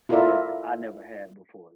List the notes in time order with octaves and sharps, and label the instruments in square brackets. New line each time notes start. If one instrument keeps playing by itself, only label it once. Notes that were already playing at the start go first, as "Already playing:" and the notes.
[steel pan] E4 F4 A4 A#4 D5 E5